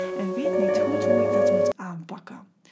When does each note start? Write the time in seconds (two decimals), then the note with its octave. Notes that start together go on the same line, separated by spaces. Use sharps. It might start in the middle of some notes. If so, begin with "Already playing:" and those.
Already playing: F#3 C#5
0.16 F#3
0.44 F#3 C#5
0.53 D5
0.61 C#5
0.68 D5
0.74 G#2 C#5
0.85 D5
0.93 C#5
1.02 F#3 D5
1.09 C#5
1.17 D5
1.25 C#5
1.30 B3 D5
1.41 C#5